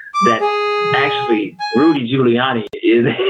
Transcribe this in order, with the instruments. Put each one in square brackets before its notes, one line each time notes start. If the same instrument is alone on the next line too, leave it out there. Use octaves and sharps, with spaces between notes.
[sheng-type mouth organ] D6
G#4
G#5